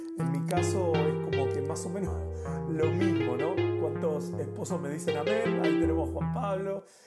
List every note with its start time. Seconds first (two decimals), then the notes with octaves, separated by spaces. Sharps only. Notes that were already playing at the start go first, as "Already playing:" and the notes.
Already playing: E4
0.20 E3
0.57 G2 F4 G#4
0.94 E3 G4 A#4
1.33 G2 G4 A#4
1.70 F3
2.07 E2
2.45 C#3 E3
2.82 G#2 F4 G#4
3.01 E4 G4
3.16 A#4
3.20 F3 F4 G#4
3.39 E4 G4
3.57 G#2 F4 G#4
3.95 F3
4.33 G#2
4.70 F3
5.08 G#2 G4 A#4
5.27 G#4 C5
5.45 F3 E4 G4
5.64 E4 G4
5.83 E2
6.21 E3